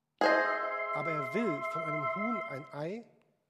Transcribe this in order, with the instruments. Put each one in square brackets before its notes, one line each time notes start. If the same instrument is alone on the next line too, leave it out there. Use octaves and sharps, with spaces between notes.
[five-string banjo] G#4 C5 D#5 [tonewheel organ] E5 C6